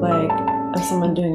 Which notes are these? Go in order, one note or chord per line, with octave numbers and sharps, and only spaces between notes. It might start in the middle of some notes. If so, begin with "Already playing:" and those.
Already playing: A2 G3 C#4
E6
A5
A5
F#3